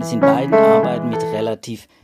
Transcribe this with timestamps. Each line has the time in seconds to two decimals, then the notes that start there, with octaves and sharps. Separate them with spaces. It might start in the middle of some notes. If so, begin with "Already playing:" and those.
Already playing: E3
0.21 C#3 C#4
0.52 G#3 A3
0.83 E3
1.13 A4